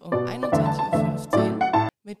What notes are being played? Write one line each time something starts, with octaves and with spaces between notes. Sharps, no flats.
B2 B3 D5
D5
E2 D3 A3 E5
A5
A5
E2 D3 A3 E5
A2 F#3 A3 D5
F#5
A2 A5